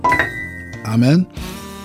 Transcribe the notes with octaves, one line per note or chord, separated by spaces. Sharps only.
B5
B6
A#6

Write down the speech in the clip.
Amen.